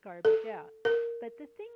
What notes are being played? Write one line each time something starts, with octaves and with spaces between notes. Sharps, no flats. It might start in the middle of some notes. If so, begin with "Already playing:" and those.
A4
A#4